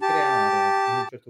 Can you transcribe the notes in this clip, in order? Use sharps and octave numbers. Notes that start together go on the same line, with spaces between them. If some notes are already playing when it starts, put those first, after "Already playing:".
G4 A5